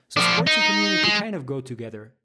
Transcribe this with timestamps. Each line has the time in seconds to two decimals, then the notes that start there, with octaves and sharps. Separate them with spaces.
0.17 F3 D4
0.47 D#4
1.03 G#3